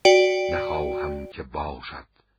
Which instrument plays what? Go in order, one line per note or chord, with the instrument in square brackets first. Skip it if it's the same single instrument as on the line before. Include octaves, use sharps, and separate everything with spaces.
[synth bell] F#4 D5 G5 D7